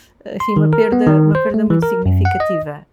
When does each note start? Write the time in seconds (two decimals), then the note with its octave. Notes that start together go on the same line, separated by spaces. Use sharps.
0.40 C6
0.57 D#3
0.73 A#4
0.92 B3
1.07 D#3
1.35 C5
1.54 A3
1.70 E3
1.83 A#4
2.06 F#2
2.25 F#5
2.40 D#5